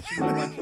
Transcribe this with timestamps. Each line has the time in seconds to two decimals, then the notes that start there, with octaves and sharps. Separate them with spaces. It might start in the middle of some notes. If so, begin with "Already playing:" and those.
0.18 D#3 A3 C#4 F#4 A4